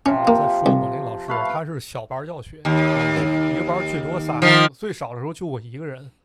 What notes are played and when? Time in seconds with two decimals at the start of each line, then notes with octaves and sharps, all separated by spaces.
0.06 C3 F3 C#4
0.27 A#3
0.66 C2
1.28 A3 B4 F5
2.65 D#2
4.42 D#3 F3